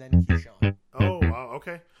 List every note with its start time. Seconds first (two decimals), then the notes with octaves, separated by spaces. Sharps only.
0.13 F2
0.29 E2
0.62 G2
1.00 G2
1.21 E2